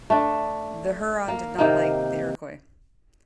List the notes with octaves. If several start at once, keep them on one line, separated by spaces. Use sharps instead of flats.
A3 D4
A#3
C3 D#3 A#3